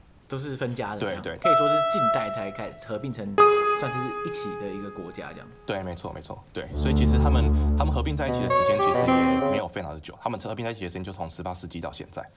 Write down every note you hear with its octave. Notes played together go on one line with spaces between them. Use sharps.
E5
G#4 D#6
D2
B2
C#5
G4
B2
C4
C#3